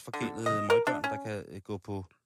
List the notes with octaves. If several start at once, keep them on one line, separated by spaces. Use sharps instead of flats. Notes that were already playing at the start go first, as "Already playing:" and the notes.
D3
D#5
A#4
D4
C#4